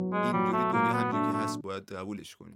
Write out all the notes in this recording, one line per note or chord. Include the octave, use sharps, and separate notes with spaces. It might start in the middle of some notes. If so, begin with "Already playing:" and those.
Already playing: F#3 B3
G#3
F#3 G3
A3
A#2 A#3
B3
A3 D4
A3